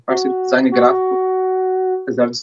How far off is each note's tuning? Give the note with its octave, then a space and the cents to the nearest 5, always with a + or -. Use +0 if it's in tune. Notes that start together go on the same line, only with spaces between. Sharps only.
F#4 +10
F#4 +15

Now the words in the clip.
parte de design gráfico, apesar